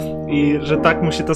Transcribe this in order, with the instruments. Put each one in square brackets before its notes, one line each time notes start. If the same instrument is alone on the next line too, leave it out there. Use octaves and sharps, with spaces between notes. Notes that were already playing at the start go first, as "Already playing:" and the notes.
Already playing: [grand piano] D#2 D#3 D#5
D#2 D#3
C#5
D#2 D#3 D#5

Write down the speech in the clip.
i że tak mu się to